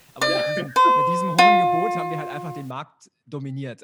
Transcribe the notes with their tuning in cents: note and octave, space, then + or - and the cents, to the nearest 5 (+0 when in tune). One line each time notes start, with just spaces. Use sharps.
D5 +40
C5 -35
F4 +25